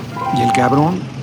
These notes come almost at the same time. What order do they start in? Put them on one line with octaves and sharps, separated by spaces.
F5 B5 C5 G5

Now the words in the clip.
y el cabrón